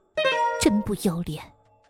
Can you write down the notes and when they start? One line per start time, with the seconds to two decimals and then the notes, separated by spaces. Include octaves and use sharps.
0.17 D#5
0.24 C5
0.32 A#4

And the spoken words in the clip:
真不要脸，